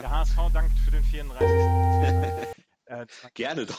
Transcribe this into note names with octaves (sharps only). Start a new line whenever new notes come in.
E1
F2 A#4 G5